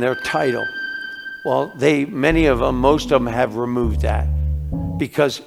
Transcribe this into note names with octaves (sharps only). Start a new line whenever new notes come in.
G6
F#1
B3
D2
G#1 F#2 E3 C#4